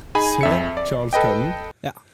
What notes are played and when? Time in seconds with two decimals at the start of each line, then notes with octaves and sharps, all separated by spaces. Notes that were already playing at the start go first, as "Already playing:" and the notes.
0.15 D#4 G#4 G#5 B5
0.41 F2 E5 C#7
0.77 D5
1.13 A4 B4 D#5 G5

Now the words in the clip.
C. Charles Cullen. Ja.